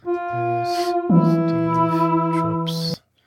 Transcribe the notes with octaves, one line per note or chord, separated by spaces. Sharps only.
F4
E3 E4